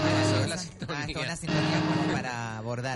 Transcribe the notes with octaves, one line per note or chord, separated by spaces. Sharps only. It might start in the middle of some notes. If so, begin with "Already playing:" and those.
Already playing: G#2 F3 G#3 D#4
F2 D#3 G#3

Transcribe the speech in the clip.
No, eso es Maravillosa. la Ah, esto es sintonía. sintonía como para abordar.